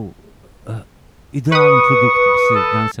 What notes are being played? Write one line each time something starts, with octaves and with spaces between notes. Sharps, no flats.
B4 C#6 D#6
A4